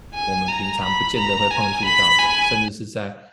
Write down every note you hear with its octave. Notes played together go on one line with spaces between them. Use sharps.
G#5
A#5
B5
A#5
G#5
B5
G#5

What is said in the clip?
我们平常不见得会碰触到的，甚至是在